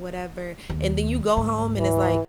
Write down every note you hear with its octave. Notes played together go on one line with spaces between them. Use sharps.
D#2
D2 G#2
E3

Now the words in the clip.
whatever. And then you go home and it's like,